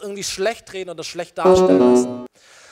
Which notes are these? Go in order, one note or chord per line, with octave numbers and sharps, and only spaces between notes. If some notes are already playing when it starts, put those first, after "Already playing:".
F#3
F#3
F#2
B2